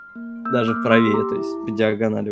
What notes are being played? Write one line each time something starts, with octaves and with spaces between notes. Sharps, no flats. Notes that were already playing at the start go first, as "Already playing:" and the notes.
Already playing: F6
A#3
A#3 E6 G6
D6 F6
A#3
C6 E6
G4
A#5 D6
E4